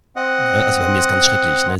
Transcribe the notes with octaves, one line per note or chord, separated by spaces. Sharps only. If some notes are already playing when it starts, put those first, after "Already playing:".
C4 D#5 F#5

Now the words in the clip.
also bei mir ist ganz schrecklich, ne?